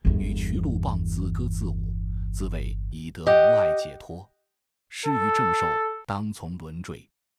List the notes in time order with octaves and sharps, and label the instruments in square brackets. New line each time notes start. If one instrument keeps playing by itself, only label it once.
[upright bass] G1 E2
[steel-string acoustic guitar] G4 D#5 F#5
[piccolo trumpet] A4